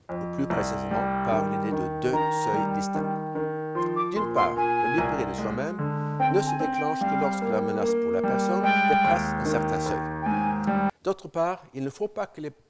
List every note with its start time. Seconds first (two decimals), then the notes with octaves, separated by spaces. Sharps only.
0.09 F2
0.50 C2
0.91 G3
1.32 D#3
1.72 D#3
2.13 D#3 A#5
2.53 G3
2.95 D#3
3.35 D#3
3.75 F3 C6
3.96 D6
4.16 A#2 C6
4.36 C6
4.57 A#2 G#5
4.98 C2
5.38 G#3
5.79 D3
6.19 C4 G5
6.47 G#5
6.60 C4
6.73 G5
7.01 G3 F5
7.42 A#3
7.82 A#3
8.23 G3
8.63 G#3 G5
9.04 D#2
9.45 D#3
9.86 D#2
10.22 G5
10.26 G#2 G#5
10.67 G3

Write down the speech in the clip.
ou plus précisément par l'idée de deux seuils distincts. D'une part, la duperie de soi-même ne se déclenche que lorsque la menace pour la personne dépasse un certain seuil. D'autre part, il ne faut pas que les